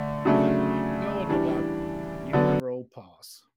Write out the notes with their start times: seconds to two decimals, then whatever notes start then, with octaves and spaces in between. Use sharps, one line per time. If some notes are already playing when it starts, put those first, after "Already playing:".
Already playing: D3 A3
0.25 C#3 F#3 A3 D4
1.29 E3 G3 D4
2.33 D3 F#3 B3 D4